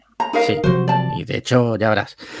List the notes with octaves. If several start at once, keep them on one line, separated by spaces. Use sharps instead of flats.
A#5
D#4 A#4 F5
C3 F3 F#3 F#4 C5
D5 A5